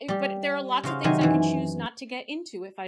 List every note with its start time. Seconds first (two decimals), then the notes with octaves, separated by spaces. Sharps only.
0.08 G3 G4
0.84 C#3 F#4 C5 F5
1.04 C3 D#3 F#3 C5 G#5
1.21 F#2 E3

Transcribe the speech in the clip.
but there are lots of things I can choose not to get into if I